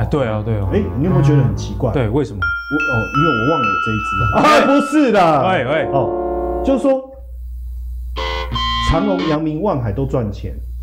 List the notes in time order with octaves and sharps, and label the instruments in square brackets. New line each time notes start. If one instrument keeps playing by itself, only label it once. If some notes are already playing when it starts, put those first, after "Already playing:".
[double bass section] G#2
F2
C#3
G#1
[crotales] F6
E7
E6
E7
[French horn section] F#3 A3 D4 F4
[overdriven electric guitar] A4 C5
A#2 C6
C#4
D#4 A4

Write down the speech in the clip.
哎，对啊，对啊。哎，你有没有觉得很奇怪？对，为什么？我哦，因为我忘了有这一支啊。啊，不是的。喂喂，哦，就是说，长隆、阳明、万海都赚钱，